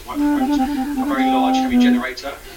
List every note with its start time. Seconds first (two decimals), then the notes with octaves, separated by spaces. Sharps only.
0.15 D4
0.38 C4
0.46 D4
0.57 C4
0.66 D4
0.75 C4
0.85 D4
0.95 C4
1.04 D4
1.14 C4
1.70 B3